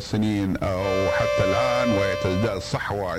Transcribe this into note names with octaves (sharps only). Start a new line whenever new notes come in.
C5 D5